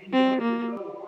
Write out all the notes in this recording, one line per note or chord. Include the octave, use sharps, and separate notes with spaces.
C4
A#3